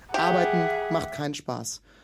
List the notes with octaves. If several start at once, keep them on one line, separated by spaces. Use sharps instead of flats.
G4 G#4 E5 F#5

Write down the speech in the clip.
Arbeiten macht keinen Spaß.